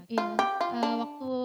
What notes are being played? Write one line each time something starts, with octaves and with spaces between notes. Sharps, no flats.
F4
G4
F4
D4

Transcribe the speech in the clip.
benar. iya. Uh, waktu